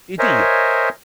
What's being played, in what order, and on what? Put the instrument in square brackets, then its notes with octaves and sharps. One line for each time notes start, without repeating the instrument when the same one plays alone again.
[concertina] A#4 C5 C#5 D#5 E5 G#5